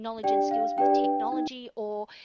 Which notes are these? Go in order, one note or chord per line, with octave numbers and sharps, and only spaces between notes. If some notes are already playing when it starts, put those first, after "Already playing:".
D4 G4 D5 G5
F5
D4 G4 B4 D5 G5
D#4